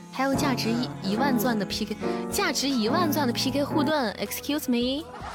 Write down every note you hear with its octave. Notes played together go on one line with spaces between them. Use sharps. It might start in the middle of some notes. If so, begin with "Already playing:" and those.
Already playing: F3
C#3 F3 A3 C#4 F4
E3 G#3 B3
F#3 A#3 D4 F4
A#2 F3 G#3 C#4
B2 G#3 C#4